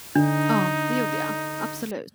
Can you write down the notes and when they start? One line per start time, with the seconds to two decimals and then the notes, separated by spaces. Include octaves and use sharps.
0.15 D3 D4 D#4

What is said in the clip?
Ja, det gjorde jag. Absolut.